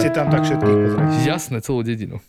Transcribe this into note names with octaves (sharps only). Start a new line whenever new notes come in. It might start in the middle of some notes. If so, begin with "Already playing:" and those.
Already playing: E4
D#3
G#2
D#3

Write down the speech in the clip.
ste tam, tak všetkých pozrieť. Jasné, celú dedinu.